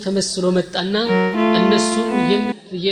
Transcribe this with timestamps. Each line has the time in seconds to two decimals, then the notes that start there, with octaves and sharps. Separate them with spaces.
1.06 F#3 A#4
1.36 A3 F4
2.09 B3